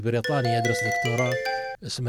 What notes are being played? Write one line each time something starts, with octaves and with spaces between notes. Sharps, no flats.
B4 A6
F5
B4 B6
B6
F5
B6
A4 D7
C7
C5
A6
G5 G6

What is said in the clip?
بريطانيا يدرس دكتوراه اسمه